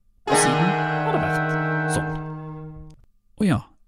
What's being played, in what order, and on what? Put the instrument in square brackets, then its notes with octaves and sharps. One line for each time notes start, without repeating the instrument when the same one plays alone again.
[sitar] D3 G#3 G#4 [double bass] D#3 [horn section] E5 F#5 G5